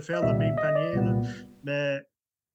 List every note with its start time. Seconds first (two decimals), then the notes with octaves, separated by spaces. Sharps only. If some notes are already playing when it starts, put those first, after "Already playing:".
0.13 D#5
0.22 C2 A#2 G3 B3 E5
0.40 E5
0.58 D#5
0.75 D5
0.93 C2 A#2 G3 B3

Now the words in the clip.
faire le même panier. Mais